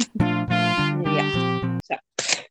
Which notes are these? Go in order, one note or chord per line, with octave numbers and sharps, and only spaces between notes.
A#2 F3 A3 D4 F4
A#2 F3 A3 D4 F4
D3 G3 D4
D3 G3 D4 G4
A#2 F3 C4
A#2 F3 C4